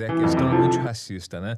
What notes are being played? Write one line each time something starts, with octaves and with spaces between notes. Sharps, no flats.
E3
F2
C3
F3 A4